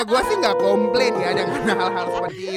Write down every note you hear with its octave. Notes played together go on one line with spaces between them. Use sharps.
A#4
A#2 B4
F3 A#4
G#3 A4
G#4
G#4
A#2 A4
A#2 A#4
F3 A4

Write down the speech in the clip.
gue sih nggak komplain ya dengan hal-hal seperti